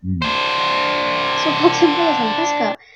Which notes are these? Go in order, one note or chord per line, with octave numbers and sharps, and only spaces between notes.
D4 C5